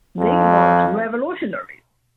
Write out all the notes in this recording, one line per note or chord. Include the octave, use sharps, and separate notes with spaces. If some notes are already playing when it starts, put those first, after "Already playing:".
F2 F3